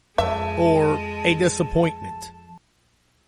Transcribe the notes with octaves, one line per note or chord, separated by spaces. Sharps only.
F2 G#3 E5 A5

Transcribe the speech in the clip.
or a disappointment